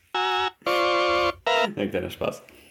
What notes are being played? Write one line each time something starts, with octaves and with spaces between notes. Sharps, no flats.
F#4 G#5 A#5 E6
F4 C5 D5 C#6
A#4 B4 E5 F5 A#5